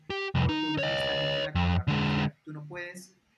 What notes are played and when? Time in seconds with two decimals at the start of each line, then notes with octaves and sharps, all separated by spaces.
0.10 G4
0.35 C2 F2
0.49 D#4
0.78 C#5 D#5
1.55 F2
1.88 D3 G#3